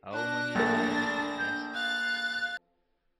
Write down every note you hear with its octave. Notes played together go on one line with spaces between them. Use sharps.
D4 F#6 A#6
A#1 A3 A6
G6
F5 F#6 A6